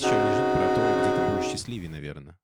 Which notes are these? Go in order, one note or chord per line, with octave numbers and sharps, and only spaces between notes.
C#3 C4 D#4 F#4